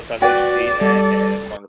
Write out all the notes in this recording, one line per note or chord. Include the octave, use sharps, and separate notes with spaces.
F#4 B4 D5 G5
G3 A4